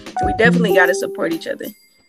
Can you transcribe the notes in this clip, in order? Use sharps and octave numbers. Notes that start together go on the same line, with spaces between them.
F#5
F3
G4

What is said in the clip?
We definitely got to support each other.